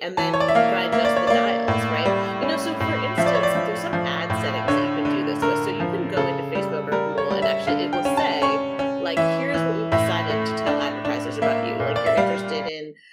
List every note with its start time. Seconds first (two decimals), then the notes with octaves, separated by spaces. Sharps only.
0.17 E3 A5
0.34 C#5
0.40 D5
0.48 E5
0.55 A#3 F5
0.92 A#3 E5
1.05 D5
1.16 C#5
1.27 A#3 D5
1.68 A2
2.05 G3
2.43 C#4
2.80 A2
3.18 F3 E5
3.26 D5
3.35 C#5
3.43 D5
3.55 F3
3.93 F3
4.30 A2
4.68 D3 C#5
5.05 D3
5.42 D3 A#4
5.80 F3
6.17 C#3 A4
6.55 G3
6.92 G3 A#4
7.18 C#5
7.30 G3
7.42 E5
7.67 D3 F5
7.93 G5
8.05 C#4
8.17 A5
8.42 C#4 C#6
8.79 C#4
9.17 E3 E5
9.54 E3
9.92 A2 E5
10.30 A3
10.67 D4
11.05 D4
11.42 A#3 E5
11.80 A#2
11.96 D5
12.06 E5
12.17 G3 F5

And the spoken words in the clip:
And then can I adjust the dials, right? You know, so for instance, there's some ad settings that you can do this with. So you can go into Facebook or Google and actually it will say, like, here's what we've decided to tell advertisers about you. Like, you're interested in,